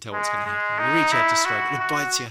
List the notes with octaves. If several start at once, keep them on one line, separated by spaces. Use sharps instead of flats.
G#3
G#3
D#4
E4
F#4
F#4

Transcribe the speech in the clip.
tell what's going to happen, and we reach out to stroke it, it bites your